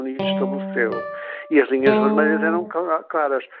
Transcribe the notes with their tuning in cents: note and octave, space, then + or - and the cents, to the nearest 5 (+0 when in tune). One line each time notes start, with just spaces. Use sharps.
G3 -25
D5 -5
G#3 +45